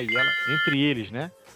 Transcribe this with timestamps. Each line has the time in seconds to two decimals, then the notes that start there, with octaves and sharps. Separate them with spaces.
0.09 C7
0.12 F#7
0.16 F6
0.19 A6
0.23 G7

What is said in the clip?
eles. E ela, entre eles, né?